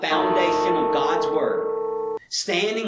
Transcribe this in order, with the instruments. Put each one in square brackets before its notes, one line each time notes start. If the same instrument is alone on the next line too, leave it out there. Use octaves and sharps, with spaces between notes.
[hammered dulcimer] D#3 A3 B5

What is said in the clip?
foundation of God's word, standing